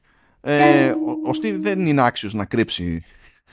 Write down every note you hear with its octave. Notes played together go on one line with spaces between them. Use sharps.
D#4 E4 D5 F#5